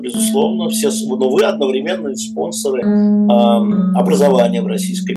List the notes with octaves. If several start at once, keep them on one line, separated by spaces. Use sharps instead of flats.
A3
G#3
F#3